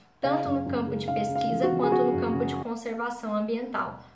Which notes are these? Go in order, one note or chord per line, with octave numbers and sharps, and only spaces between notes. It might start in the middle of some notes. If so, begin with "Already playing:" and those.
C#3 F5
F#2
F#2
C#3
C#3 F5
C#3
F5
F3
F#4
F3
G#4
C#3 F#4
F#2
C#3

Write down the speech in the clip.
tanto no campo de pesquisa quanto no campo de conservação ambiental.